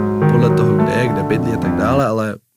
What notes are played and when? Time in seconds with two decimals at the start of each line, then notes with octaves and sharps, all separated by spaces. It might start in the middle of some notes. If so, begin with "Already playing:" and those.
Already playing: G#2 F#3
0.22 D#3
0.49 F#3
0.79 A3
1.06 D3
1.35 F2
1.63 F2